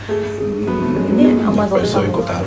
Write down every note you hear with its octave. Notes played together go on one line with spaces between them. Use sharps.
A3 G#4
G#4
F#3 B3
A3
G#3 C#4
F#3
G#3 G#4
G#4
B2 G#3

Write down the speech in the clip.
うんやっぱマゾンさりそうんいうことある。